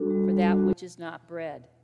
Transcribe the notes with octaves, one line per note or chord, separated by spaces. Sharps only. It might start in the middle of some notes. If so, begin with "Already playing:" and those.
Already playing: G3 D4 F#4 A4
G3
D4 F#4